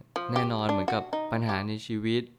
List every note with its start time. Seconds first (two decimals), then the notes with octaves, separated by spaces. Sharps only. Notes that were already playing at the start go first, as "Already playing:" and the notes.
0.16 F3
0.36 G4
0.69 D4
0.88 F#4
1.13 D#4
1.49 G4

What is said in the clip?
แน่นอนเหมือนกับปัญหาในชีวิต